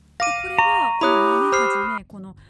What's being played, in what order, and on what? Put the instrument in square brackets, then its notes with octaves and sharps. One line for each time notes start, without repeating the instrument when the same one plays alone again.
[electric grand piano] F5 D6 [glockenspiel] A#6 D#7
[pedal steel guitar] A#5 [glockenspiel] C#6
[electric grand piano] E4 C#5 [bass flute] G4 [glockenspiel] B5 D#6 F#6
[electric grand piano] C5 [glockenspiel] B5 F6 C7